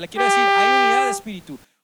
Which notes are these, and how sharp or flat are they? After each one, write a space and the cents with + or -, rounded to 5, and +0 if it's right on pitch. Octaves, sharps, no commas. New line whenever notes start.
G4 +20